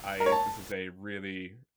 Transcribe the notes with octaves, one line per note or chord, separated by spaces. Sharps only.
A#4
C#5
A5